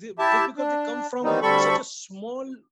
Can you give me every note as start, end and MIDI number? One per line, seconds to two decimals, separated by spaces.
0.19 0.45 64
0.19 0.45 67
0.19 0.45 76
0.19 0.45 81
0.57 1.07 62
1.23 1.40 51
1.23 1.40 52
1.23 1.40 55
1.23 1.40 59
1.23 1.40 60
1.23 1.40 63
1.42 1.76 38
1.42 1.76 55
1.42 1.76 60
1.42 1.76 69
1.42 1.76 83
1.42 1.76 85